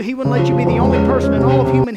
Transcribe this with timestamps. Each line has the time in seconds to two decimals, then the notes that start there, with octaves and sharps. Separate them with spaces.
0.25 C#3
0.39 F3
0.52 F3
0.67 E2
0.81 G#3
0.95 C#4
1.09 G#3
1.23 C#4
1.36 C3
1.51 C3
1.65 C3